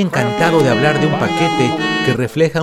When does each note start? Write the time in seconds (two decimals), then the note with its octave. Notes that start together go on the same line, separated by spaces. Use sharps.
0.16 G#3 G#4
0.44 E3
0.70 G#3 F#4
0.97 F#3
1.25 E3 G#4
1.52 D#3
1.78 A3 F#4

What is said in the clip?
encantado de hablar de un paquete que refleja